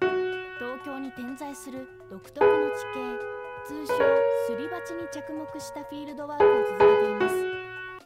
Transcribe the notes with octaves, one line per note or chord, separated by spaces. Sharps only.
F#4
G#4 B4
B4
A#4 C#5
G#4 B4
G#4 B4
F#4